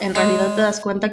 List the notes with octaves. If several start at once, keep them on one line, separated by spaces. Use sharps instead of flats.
G#3